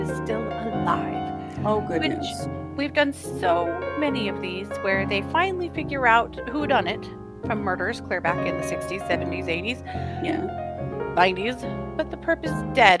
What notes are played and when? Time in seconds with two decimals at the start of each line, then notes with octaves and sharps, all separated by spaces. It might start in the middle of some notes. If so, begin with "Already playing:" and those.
Already playing: D#2 D#3 F#3 C#4 A#4
0.09 C5
0.30 C#5
0.51 F5
0.72 F#2 D#3 G#3 C4 F#5
0.93 F5
1.14 F#5
1.56 F#1 F2 C#3 G#3
1.77 F#5
1.93 F5
1.97 F#5
2.19 F5
2.39 F2 C3 D#3 C#5
3.24 F2 C#3 F3 C4 G#4
3.45 A#4
3.61 A#4
3.66 C5
3.82 C#5
3.86 C5
4.07 F2 C#3 G#3 A#4
4.28 G#4
4.71 C#5
4.91 F2 C#3 G#3 C4
5.75 C2 C3 D#3 F#3
6.37 C5
6.49 A#4
6.59 A#1 G#2 F#3 C4 G#4
7.43 F#1 F2 C#3 G#3 C4 A#4
8.27 D#2 C#3 F#3 C4 C#5
8.38 D#5
8.50 C#5
8.62 D#5
8.73 C#5
9.01 F5
9.11 F2 C#3 F#3 D#5
9.87 F#5
9.94 F1 F2 C3 F3 F5
10.16 F#5
10.31 F#5
10.37 F5
10.49 F5
10.58 D#5
10.78 C#2 C3 F#3 C#5
10.92 G#4
11.00 A#4
11.20 A#4
11.41 F5
11.63 C2 C3 F3 G#3 C#5
12.46 D#2 D#3 G#3 C4 C5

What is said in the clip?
is still alive. Oh, good which- news. We've done so many of these where they finally figure out who done it from murders clear back in the 60s, 70s, 80s, Yeah. 90s. But the perp is dead